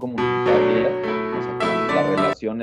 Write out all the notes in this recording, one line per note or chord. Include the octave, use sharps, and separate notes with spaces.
B2
F#3 A3 D4
F#3
A3 E4
B2
A3 E4 E5
D3 D5
G3 E5